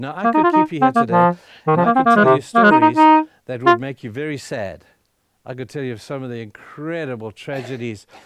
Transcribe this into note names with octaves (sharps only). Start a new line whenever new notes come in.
A#3
D#4
F4
D#4
C4
A#3
F3
D#3
F3
A#3
C4
A#3
G#3
C3
A#3
G#3
D#4
D#4
D#4
F4